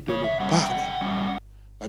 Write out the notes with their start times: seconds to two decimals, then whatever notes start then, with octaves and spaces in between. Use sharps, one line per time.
0.08 C#3 C#5
0.24 E5
0.40 G3 C#4 F#5
0.56 G5
0.70 C#3 F#5
1.01 G3 C#4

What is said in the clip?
de le parler, la